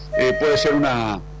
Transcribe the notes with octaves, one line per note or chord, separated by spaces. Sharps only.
D#5